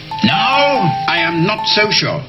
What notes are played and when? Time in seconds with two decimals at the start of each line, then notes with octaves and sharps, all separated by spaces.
0.11 A5
0.33 G5
0.53 A5
0.75 G5
1.17 A5
1.58 A5